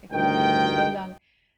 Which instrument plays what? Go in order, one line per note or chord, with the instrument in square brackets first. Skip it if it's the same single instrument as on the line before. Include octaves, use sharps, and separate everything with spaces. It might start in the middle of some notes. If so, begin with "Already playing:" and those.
[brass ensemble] A1 D2 G2 D#3 G5